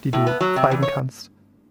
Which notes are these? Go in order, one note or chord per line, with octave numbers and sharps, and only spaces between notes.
A2
B3
F#3
C3
E2
C#5